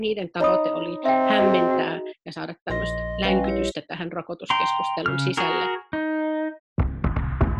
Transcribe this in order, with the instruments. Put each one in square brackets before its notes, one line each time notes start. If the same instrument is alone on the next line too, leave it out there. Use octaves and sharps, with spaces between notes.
[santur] D#4 A#5 [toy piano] C#5 B5 D#6
[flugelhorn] C4 [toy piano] E5 G5
[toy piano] F#4 G#4 D#5
F#4
[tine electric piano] A#1 C6 A#6 [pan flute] D#5
[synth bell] G3 B4 F5 [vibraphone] C#4 G5 G#5
[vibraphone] E4 G4 C#5
[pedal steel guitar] G5 A#5 C6
C#3 F6
F#4 G#4 A#4
D#4